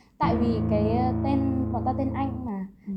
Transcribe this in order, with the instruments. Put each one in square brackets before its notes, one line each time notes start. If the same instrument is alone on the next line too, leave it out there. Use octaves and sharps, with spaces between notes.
[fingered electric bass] E2 A2 E3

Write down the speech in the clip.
tại vì cái tên bọn ta tên anh mà Ừ.